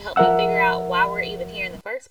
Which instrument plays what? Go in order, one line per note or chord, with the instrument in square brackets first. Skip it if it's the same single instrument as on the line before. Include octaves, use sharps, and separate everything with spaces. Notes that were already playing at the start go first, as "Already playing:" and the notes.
[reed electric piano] F3 A#4 E5 F#5 E6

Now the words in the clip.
help me figure out why we're even here in the first